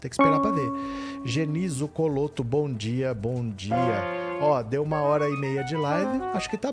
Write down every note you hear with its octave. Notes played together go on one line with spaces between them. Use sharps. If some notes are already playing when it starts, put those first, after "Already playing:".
C#4 C#6
F3 F4 C#5 F5
C#5
D#4
C#6
D#6
A#5
F#5
B5
D4
C4
F#4
D#5
A5